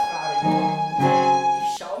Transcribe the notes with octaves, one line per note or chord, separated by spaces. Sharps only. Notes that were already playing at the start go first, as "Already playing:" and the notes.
Already playing: G#5
D#3 F#3 A#3 D#4
C#3 F#3 C4 G#5